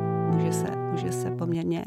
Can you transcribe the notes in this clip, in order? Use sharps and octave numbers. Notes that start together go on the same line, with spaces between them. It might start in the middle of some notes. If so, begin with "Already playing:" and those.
Already playing: A2 E3 G4
F#4 A4
B2 G4
F#4